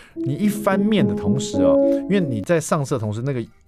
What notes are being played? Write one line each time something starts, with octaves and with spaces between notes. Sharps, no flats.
E4
G#3
G#3
G#3
G#3
C#4
E4
C#4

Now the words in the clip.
你一翻面的同时啊，因为你在上色同时那个。